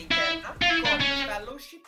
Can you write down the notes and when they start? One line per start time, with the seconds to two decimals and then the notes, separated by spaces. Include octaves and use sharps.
0.11 E4
0.62 F4
0.70 E4
0.86 D4
1.01 C#4